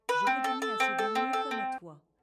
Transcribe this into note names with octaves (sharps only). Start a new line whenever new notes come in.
B4
C4
A4
A4
C4
A4
C4
A4
C4